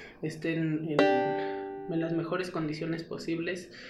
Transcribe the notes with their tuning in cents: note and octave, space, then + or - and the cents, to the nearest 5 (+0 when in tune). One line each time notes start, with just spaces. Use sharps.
D4 +0 G4 +0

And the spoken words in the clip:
estén en, en las mejores condiciones posibles